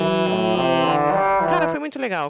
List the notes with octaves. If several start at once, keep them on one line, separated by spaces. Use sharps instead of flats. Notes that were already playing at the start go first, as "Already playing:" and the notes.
Already playing: E3
A2
C3
D3
G3
E3